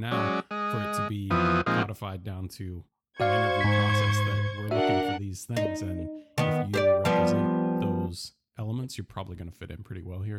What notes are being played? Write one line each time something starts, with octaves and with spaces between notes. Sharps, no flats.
F#3 G#3 C#4 D5
G#3 D#5
F2 E3 F3 B3 D#6
A#2 F3 G#3 C4 D#4
F#4 C5 D5 F5 C#6 G#6
G#2 B6
D4 F#4 A#4 E5 F#5
D#4
D#3 B3
G4 C5 D5
F3 G3 B3